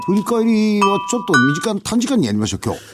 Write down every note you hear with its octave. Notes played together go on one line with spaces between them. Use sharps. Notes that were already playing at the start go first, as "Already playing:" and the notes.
Already playing: B5
B5 D6
D6 F#6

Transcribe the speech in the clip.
振り返りはちょっと短い、短時間にやりましょう、今日。